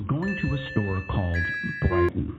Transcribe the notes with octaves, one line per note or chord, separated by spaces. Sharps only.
C5 A6
E7
G#6 B6 D7
F4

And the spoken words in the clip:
going to a store called Brighton.